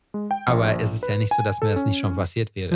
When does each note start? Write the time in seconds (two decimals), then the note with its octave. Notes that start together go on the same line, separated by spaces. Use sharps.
0.14 G#3
0.31 G5
0.48 A#1
1.03 B4
1.31 G#5
1.62 A4
1.76 C#4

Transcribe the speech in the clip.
Aber es ist ja nicht so, dass mir das nicht schon passiert wäre.